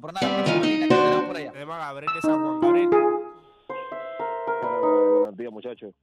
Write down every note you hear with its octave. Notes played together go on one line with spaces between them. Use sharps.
G3 B3 C4
D#3 E3 D#4 F4
D#4 D#5
D#2 D4 F#4 C5
E6
D#4
F4
G#4
C5
E5
A#4
A#4
B4
D#4